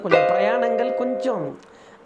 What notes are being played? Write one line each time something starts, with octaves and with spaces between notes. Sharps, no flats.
G4 B4 C5 D#5 F5